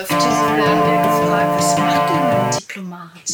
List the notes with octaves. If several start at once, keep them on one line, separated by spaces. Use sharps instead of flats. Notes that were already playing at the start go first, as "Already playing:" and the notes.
D3 F3
A3
A3
F3
F3
A3
F3
F3
F3
D3 F3
D4
F3
B2